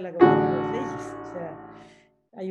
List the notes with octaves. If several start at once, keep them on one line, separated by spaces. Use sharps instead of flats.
A1 D3 F#4 G#4